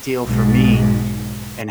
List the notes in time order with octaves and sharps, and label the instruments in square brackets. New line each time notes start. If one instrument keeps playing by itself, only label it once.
[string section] B1 G#2